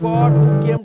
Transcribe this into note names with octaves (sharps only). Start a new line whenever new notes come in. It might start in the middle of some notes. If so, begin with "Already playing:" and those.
Already playing: E3 A3
C#3
D3
C#3
D3
C#3
G3